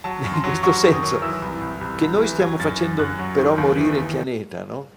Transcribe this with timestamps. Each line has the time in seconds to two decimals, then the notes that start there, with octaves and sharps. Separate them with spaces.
0.04 F#3 A5
0.24 F#2
0.34 C6
0.44 F#3
0.63 F#3 C#6
0.83 D#3
0.93 D#6
1.03 F#3
1.22 E3 E6
1.42 C2
1.61 C2
1.81 C2
2.01 C2
2.20 E3
2.40 F#3 G#6
2.60 F#2 A6
2.79 F#2
2.99 F#2 F#6
3.19 F#3
3.38 D#3
3.58 D#2
3.78 E3
3.97 D#2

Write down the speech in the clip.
in questo senso che noi stiamo facendo però morire il pianeta, no?